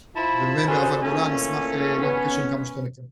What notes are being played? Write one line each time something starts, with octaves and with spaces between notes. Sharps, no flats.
E4 F4 C5 A5 B5
C#4 F#4 G#4 A4 B4 C5
A#2 E3 A3 C#4
B3 C#4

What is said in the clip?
ובאמת באהבה גדולה, אני אשמח אה, להיות בקשר עם כמה שיותר מכם.